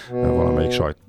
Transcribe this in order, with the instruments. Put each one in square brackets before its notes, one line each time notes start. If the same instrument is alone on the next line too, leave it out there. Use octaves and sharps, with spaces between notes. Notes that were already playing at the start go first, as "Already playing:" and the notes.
[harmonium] B2